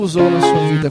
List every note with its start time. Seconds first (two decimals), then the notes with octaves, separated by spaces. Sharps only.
0.19 C#3 F4
0.43 G#4
0.55 D#3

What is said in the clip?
usou na sua vida,